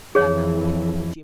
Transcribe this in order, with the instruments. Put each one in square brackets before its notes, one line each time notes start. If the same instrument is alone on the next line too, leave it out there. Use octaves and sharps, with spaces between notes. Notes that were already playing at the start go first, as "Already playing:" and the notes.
[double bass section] F2 E3 [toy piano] G#4 C#5